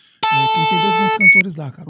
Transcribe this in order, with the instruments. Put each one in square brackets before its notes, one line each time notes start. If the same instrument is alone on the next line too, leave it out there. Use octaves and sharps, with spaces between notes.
[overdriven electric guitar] A4
[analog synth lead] C#7